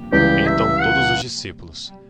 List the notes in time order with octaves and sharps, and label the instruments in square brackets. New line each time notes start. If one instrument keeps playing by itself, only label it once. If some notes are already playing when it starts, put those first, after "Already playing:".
[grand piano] C#2 C#3 E3 G3 [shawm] G4
[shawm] E5
F#5